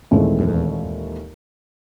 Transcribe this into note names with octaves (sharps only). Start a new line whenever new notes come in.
D#2 A#2 E3 G#3 A3 C4